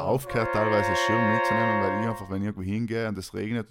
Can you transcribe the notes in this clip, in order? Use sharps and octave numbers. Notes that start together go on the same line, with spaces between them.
F4 C5 C#5 A#5